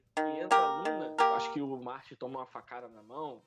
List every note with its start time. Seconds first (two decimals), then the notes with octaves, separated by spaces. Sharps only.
0.17 D#3
0.51 A#3 G4 A#4
0.85 D#3
1.18 A#3 G4 A#4